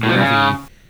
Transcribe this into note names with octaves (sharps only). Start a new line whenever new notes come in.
A2
F3
G2
C#3